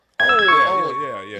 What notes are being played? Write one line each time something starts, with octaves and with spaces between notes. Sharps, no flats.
G#6
E6
G#6
C#6